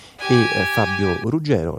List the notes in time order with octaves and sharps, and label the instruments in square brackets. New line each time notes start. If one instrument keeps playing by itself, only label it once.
[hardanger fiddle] G4 G#5